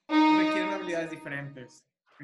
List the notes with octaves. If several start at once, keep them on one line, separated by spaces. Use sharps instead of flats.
D#4